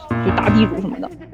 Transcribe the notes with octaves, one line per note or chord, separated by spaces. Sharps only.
A#2
A#1
A#1